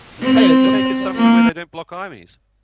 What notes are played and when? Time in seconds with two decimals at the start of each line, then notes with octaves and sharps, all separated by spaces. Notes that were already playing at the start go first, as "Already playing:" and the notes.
0.23 C4
1.16 A#3